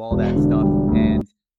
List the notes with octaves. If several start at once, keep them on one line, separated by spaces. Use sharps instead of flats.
E1
D3
G3
D2